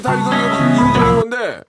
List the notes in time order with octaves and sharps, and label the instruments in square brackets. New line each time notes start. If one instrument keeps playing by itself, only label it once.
[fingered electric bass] C#3 G3 [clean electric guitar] F#4 A5
[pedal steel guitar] C#4 D#5 E5
[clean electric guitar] C#3 B3 [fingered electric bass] E3
[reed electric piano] C#2 A2 B5
[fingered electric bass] C2 [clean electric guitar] F3 A#4 [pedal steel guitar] F#3 A#3 E6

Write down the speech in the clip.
다 이거, 이거 인위적인 건데.